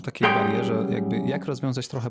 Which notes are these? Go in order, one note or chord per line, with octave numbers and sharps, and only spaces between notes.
F#2 G3 G4 G#4 G5 C6